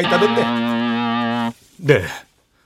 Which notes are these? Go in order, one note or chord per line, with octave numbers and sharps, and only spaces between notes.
G2
A#2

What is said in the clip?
있다던데. 네.